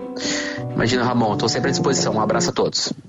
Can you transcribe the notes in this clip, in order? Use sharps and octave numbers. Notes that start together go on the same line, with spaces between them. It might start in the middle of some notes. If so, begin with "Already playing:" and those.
Already playing: G3 B3 C4
D4
B2
G3
D3
F3
C#3
F3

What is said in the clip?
Imagina, Ramon, estou sempre à disposição. Um abraço a todos.